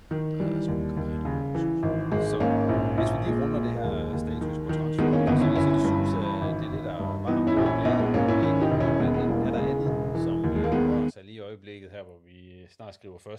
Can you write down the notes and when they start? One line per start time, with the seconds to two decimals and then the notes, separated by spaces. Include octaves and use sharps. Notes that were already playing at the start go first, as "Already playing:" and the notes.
0.11 D#3
0.40 E3 G3
0.68 D#2
0.97 D#2
1.25 C#3
1.55 E3
1.83 G#1
2.11 G#1 G#3
2.40 G#2 A#3 C#4
2.69 A#1
2.98 A#1
3.26 A#2 G#3
3.55 A#2
3.77 A#3
3.84 D#2 G#3
4.13 D#2
4.41 D#3
4.69 D#3
4.99 D#3 G#3 B3
5.13 A#3 C#4
5.27 G1 B3 D#4
5.41 C#4 E4
5.55 G1 C#4 E4
5.84 G2
6.13 E3
6.42 G#1
6.71 G#1
7.00 G2
7.27 E3 B3 D#4
7.47 C#4 E4
7.57 A#1 G4
7.66 C#4 E4
7.85 A#1 B3 D#4
7.99 G#3 B3
8.14 G#2 A#3 C#4
8.28 C#4 E4
8.42 D#3 C#4 E4
8.61 D#4 G4
8.71 E1
8.80 C#4 E4
9.00 E1 G#3 B3
9.14 G#3 B3
9.28 E2 G3 A#3
9.43 G#3
9.50 A#3
9.57 C#3 G#3
9.86 E1
10.15 E3
10.44 D#2
10.56 G#3
10.64 A#3
10.72 D#3 G#3 B3